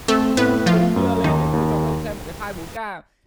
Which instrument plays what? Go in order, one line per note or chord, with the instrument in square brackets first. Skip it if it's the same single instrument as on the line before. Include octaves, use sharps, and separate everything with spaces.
[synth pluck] A3 A4 [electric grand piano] C4
[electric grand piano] A2 [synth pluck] B3 B4
[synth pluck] F3 F4 [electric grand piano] A3
[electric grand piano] F#2
[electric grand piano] D#2 [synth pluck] D#3 D#4
[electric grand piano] D#2